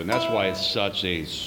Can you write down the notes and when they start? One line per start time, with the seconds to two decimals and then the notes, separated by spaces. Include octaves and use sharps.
0.12 E4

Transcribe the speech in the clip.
And that's why it's such a